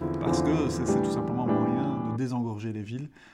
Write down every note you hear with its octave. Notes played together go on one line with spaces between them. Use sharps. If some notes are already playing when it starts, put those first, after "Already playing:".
Already playing: E2 D3 F3 C4 E4
E2 D3 F3 C4 E4
A2 E3 G3 D4 G4
A2 E3 G3 D4 G4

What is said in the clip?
parce que c'est tout simplement un moyen de désengorger les villes.